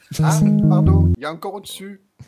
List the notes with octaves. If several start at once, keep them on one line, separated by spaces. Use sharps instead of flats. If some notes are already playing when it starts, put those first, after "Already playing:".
D#3
G#3
D#3
F2